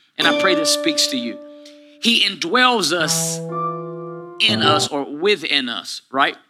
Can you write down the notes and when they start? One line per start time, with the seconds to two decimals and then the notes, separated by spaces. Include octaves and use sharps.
0.22 D4 D5 D6
3.00 E3
3.49 F4 D6
4.49 A2
4.63 B2 G3 F4 G4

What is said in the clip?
and I pray this speaks to you. He indwells us in us or within us, right?